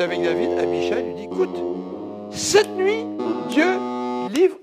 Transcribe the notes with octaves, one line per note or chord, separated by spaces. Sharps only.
F2
F#2
F2
F#2
G#2
G#2
B2
A2
B2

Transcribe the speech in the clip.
avec David, Abishai, lui dit, écoute, cette nuit, Dieu livre